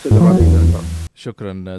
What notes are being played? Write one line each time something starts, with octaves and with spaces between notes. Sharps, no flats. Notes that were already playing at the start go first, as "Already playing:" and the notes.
G#2
F3
F#3
E2